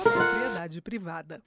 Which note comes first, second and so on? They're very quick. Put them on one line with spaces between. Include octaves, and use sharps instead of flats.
A#4 F5 F4 F#5